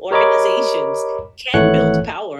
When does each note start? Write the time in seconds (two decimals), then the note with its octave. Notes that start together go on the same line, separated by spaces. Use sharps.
0.11 G4 A#4 C#5 D#5 B5 D6
1.54 G#1 E3 A3 C#5 F#5 F#6